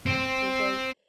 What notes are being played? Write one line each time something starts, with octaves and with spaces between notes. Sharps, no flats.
C4